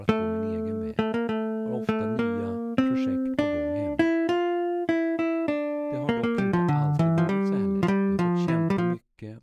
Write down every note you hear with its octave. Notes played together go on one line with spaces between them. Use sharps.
A3
A3
A#3
A3
A3
A#3
C4
D4
E4
F4
E4
E4
D4
A#3
A#3
G3
F3
D3
E3
F3
G3
F3
G3
F3
E3
G3
F3